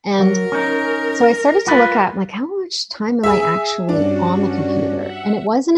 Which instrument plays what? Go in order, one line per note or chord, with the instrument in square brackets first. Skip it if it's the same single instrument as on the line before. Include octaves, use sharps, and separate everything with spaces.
[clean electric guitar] F#3 [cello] A#4
[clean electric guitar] C#4 D#4
F4 B4
[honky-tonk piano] G#4 E5
[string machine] G2 C#4 F#4 [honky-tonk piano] D4
[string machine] E5 F#5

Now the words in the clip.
And so I started to look at like how much time am I actually on the computer? And it wasn't